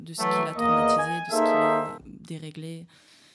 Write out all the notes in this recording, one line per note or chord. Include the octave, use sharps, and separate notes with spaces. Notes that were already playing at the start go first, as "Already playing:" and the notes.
E3 F#3 A3
E2 A#3 D#5
G#5
A#3 D#4 G#4 A4 C5 E5